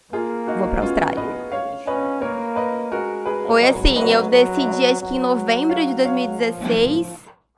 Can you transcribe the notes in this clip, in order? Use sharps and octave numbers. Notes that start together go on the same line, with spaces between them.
A#3 F4 G#4
D#4 F#4
B3 C#4 F4
B4 D#5
C#5 F5
C#4 B4 D#5
A#3 A#4 C#5
B4 D#5
G#3 F#4 A#4
G#4 B4
F#3
F#3 B4 D#5
F#3
F#3
C#5 F5
C#5 F5
F3